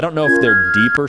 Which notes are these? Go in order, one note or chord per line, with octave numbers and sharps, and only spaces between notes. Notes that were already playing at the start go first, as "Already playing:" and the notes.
C#4 F4 A#4 G#6
F6 G#6